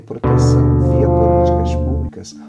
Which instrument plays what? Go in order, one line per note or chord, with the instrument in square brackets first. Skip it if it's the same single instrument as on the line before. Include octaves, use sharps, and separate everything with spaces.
[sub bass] D#2 [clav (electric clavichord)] B2 D3
[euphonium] F3